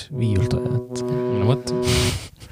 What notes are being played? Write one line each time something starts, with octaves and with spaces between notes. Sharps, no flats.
B2
B2
B2